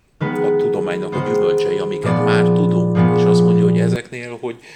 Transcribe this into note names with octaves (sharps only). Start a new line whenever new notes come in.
D#3 G#3 B3 B4
D#3 G#3 B3 C5
A#2 F3 G#3 B3 D5
A#2 F3 G#3 B3